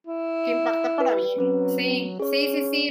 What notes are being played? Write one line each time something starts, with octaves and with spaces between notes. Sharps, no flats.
E4
B4
F#3 C4 C#4 B4
C#4 G#4 C#5